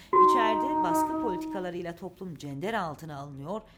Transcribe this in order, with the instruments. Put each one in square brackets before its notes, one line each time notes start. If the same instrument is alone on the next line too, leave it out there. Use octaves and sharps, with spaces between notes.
[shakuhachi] D#4 [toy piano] F#4